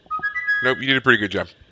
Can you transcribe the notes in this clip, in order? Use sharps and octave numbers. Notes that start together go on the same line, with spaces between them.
D#6
G#6
B6
G#6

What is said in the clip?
Nope. You did a pretty good job.